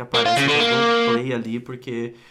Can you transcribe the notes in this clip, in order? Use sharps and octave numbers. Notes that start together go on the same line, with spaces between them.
A#3
F4
C#3
D3
A#3